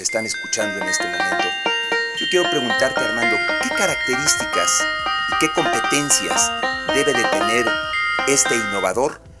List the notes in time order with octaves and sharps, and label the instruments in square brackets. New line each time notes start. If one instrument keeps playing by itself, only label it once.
[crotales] C7
G6
[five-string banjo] D#4 [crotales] G6
[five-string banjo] D#4
[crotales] A#6
[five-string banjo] F4
[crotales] G6
[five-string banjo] G4
F4
[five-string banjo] G4 [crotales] F7
[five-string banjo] A#4 [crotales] F7
[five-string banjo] A#4 [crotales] A#6
[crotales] G7
[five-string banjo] F4 [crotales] G7
[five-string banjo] C4 [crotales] A#6
[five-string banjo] D#4 [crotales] F6
[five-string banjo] F4 [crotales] C7
[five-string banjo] D#4 [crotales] F6
[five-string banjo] C4
[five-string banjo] D#4 [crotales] F6
[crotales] A#6
[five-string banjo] G4
[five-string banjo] F4 [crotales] F6
[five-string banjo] D#4
[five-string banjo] C4 [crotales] D#6
[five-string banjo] D#4 [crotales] A#6
[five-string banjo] G4 [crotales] D#6
[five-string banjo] G4 [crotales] D#6
[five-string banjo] G4 [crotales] G6
[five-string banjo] F4
G4
[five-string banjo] G4 [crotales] D#6
[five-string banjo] C4 [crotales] F7
[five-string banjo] C4
[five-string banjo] A#3 [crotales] F7
[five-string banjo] C4 [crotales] A#6
[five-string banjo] D#4 [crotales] G7
[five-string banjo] G4 [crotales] A#6
[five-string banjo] C4
D#4
[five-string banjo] F4 [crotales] D#6
[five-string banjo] D#4 [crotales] F6
[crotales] C7
[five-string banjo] C4 [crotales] F6
[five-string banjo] C4 [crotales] G6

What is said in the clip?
están escuchando en este momento. Yo quiero preguntarte, Armando, ¿qué características y qué competencias debe de tener este innovador